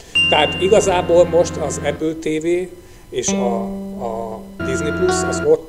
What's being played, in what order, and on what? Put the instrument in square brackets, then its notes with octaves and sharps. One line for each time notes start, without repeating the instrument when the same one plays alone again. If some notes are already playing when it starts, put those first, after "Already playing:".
[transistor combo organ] F2 D#3 C4 [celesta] F7
[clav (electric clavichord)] G3
[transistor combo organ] F2 E4 F6
[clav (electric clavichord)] F#4